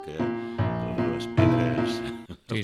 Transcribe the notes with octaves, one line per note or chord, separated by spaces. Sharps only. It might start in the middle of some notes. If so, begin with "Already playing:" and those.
Already playing: G4
A#2
A#1
A#2
B1 E4
A#2